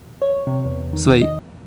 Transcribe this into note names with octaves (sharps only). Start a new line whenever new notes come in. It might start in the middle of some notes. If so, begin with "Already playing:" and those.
C#5
C3
E2
D#3
D#5